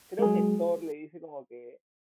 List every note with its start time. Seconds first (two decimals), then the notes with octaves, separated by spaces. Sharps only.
0.19 G#3
0.22 G#4
0.26 F#3